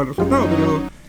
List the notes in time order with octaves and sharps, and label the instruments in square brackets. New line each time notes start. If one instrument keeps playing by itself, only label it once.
[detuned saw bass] F#2 [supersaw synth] F#3 D#4 [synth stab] G#3 F4 G4 [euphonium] C#4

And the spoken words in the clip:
al resultado, pero